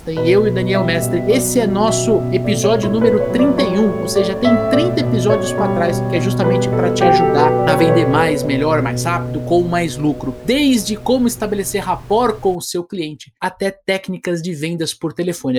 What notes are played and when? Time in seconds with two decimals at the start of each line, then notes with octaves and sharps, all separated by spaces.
0.17 B2 B4
0.45 B2
0.73 G3 E5
1.02 B2
1.30 F#3 D5
1.59 F#3
1.88 B2 E5
2.17 B2
2.44 A2 D5
2.64 C#5
2.73 A2
2.83 E4
3.01 A2 B4
3.20 C#5
3.30 F#3
3.39 D5
3.58 G3 C#5
3.87 A2
4.15 A2 D5
4.44 A2 E5
4.73 B2 D5
5.02 B2
5.29 B2 C#5
5.58 G3
5.87 B2
6.15 B2
6.44 G3 B4
6.71 B2 A4
7.00 F#3 G4
7.19 A4
7.29 B2
7.38 B4
7.58 F#3 D5
7.68 C#5
7.79 B4
7.86 B2 C#5
8.15 B2 B4
8.43 B2
8.72 B2